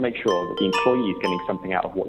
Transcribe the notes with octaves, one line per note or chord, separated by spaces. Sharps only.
C6 A6
A#4
A#5 B5 D6 A6 D#7 E7
A5 C6 F#7